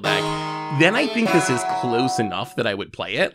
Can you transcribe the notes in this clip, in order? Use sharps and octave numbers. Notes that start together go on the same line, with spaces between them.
D#3 G#3 D#4
A3
F#3 E4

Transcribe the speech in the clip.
deck. Then I think this is close enough that I would play it.